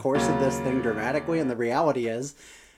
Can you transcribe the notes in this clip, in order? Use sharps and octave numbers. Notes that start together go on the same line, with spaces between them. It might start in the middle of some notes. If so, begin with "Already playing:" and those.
D#2 C#3 F#3 C#4 F4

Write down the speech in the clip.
course of this thing dramatically. And the reality is,